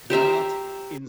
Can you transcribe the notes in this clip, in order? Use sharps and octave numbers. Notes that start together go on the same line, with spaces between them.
G4 C5 E5 A#5